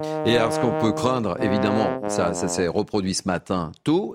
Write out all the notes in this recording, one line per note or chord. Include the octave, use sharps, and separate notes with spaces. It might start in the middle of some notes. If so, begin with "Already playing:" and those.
Already playing: D#3
C3
G#2
F2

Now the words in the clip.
Et alors, ce qu'on peut craindre, évidemment, ça, ça s'est reproduit ce matin tôt.